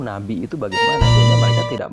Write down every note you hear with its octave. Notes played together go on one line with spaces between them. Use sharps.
A#4 A#5
A#2 D5 B5